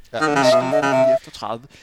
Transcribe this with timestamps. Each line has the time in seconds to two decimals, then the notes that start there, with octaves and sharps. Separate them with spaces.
0.21 D#3
0.28 D3
0.36 C#3
0.44 C3 D#5
0.52 B2 E5
0.62 C3
0.72 D3 D#5
0.82 C#3
0.92 C3 E5